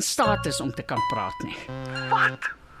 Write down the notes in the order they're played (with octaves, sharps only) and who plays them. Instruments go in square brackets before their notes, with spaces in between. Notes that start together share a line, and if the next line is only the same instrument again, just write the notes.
[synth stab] A#1 C#5 F6
[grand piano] B5
[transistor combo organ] C3
[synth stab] F6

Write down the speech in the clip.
staat is om te kan praat nie. Wat?